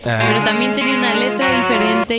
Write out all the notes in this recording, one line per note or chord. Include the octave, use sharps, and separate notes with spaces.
G#3 F#4
F4
D4
C#4
G#3
D4
F4
F#3 F#4
F4
F#4
F4